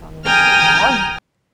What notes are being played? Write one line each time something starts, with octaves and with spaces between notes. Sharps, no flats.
G5 G#5 A#5 D#6 F6